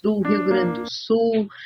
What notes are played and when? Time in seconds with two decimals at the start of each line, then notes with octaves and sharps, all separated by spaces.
0.25 D4
0.51 A#3